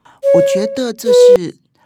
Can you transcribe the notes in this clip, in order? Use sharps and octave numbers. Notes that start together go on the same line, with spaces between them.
C#5
B4